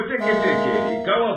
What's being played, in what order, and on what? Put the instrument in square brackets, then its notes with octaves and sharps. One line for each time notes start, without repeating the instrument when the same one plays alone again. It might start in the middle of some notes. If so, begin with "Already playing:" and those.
[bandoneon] G#3 [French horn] A#3 [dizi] E5
[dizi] E5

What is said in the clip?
teketeke ikawa